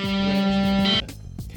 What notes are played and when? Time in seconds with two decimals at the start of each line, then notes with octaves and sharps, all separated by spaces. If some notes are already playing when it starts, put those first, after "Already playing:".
Already playing: G3
0.85 A3